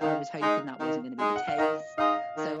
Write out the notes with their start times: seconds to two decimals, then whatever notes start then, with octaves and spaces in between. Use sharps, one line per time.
0.01 D#3 F5
0.41 G#3 D#4
0.80 D#3
1.19 G#3 D#4
1.36 F#5
1.47 F5
1.58 D#3 D#5
1.97 G#3 D#4 F5
2.37 D#3